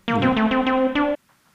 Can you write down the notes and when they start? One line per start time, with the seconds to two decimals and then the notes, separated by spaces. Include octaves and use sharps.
0.08 A#3
0.22 C4
0.37 A3
0.51 C4
0.66 C4
0.95 D4